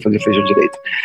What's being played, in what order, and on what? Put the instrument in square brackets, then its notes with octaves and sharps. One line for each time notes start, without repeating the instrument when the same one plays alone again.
[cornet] C#5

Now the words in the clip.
fazer feijão direito.